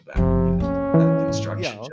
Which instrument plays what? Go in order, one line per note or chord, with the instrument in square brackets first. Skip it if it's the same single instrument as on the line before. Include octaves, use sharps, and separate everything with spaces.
[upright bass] F#1 F3 [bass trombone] C3
[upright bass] A#3 [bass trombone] C#4
[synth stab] E3
[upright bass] G#2